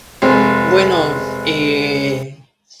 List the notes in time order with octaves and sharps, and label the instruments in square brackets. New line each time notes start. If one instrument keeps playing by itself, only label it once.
[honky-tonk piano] F1 G#3 C4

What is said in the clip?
Bueno, eh,